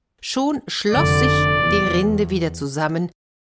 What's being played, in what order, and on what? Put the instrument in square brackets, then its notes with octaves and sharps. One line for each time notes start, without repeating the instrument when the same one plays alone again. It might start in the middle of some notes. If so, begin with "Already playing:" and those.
[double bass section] F1 D3 [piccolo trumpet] D5
[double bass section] E2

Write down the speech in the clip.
schon schloss sich die Rinde wieder zusammen